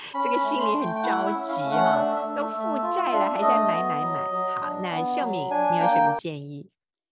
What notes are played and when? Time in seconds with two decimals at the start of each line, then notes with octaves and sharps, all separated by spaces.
0.14 C#4 B5
0.36 B5
0.44 A3
0.59 C6
0.73 A3
0.81 G5
0.96 G5
1.03 E4 F#5
1.26 E5
1.34 C#4
1.48 F5
1.63 A3
1.71 F#5
1.92 D4 E5
2.16 E5
2.22 A3
2.38 E5
2.52 A3
2.60 E5
2.83 F4 E5
3.12 D4 E5
3.42 A3 D#5
3.72 B3
4.01 F#3
4.31 F#3
4.61 D4
4.91 B3
5.21 F#3
5.50 D4 G#5
5.80 A#3 G5